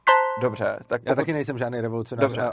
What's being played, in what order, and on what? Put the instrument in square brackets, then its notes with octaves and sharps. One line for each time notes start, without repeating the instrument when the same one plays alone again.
[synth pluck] C5 A5 A#5 C6 F#6 B6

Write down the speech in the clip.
Dobře, tak pokud... Já taky nejsem žádný revolucionář Dobře.